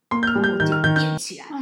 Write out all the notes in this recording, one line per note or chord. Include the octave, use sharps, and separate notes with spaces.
A#3 C6
G6
F6
G3
G6
D#3 G6
F6
D#3 G6
G6